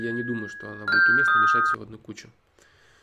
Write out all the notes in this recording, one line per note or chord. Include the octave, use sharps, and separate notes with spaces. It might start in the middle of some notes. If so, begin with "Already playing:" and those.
Already playing: G#6
F6
G6
D#6